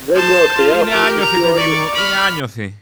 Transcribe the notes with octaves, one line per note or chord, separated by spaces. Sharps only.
C5 A5
F4
G4 A#4
A#5
D5 C#6
B5 F6